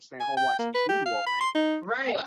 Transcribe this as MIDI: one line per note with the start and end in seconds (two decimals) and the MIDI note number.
0.20 0.36 80
0.37 0.58 79
0.59 0.69 58
0.74 0.87 71
0.89 1.01 67
1.05 1.24 77
1.26 1.40 83
1.40 1.49 84
1.55 1.77 63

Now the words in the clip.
staying home watching this Hulu all night. Right.